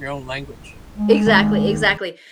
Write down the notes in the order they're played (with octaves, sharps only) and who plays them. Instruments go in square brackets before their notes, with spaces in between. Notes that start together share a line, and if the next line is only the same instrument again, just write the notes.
[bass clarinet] G#3
[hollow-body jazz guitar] D#2